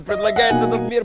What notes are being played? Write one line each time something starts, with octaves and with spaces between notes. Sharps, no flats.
D#5
E5
F#5
B2 A#3 D#4 G#5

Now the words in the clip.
предлагает этот мир,